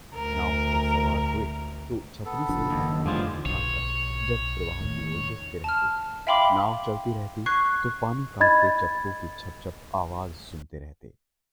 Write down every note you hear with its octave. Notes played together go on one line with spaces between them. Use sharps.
D2 A#4
B3 A4
F#1 F3 D4
D#2
G2 D3 F3 A3 F4 G#4
B1 C#5
D#2 A2
A5 F6
E5 F5 G5 B5 C6 D6
C#6 F#6 G#6 C7
D#5 B5 G#6 A6